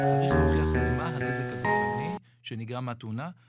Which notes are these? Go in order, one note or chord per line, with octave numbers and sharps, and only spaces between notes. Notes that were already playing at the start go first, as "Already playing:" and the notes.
Already playing: C#3 F#5
D#2
B2
B2
G#3 A#5